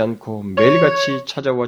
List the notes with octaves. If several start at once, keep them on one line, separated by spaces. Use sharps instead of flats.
C#5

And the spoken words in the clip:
않고 매일같이 찾아와